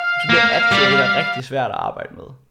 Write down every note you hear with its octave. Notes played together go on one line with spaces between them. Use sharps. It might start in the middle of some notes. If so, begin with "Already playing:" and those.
Already playing: F5
A#3
G3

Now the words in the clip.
så bliver ad creator rigtig svært at arbejde med.